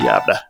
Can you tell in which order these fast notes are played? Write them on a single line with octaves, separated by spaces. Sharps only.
A5 F#5 B5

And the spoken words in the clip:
Gävle.